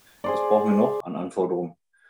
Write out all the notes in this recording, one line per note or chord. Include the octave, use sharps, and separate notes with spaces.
G#4 C5 D5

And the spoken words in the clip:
was brauchen wir noch an Anforderungen?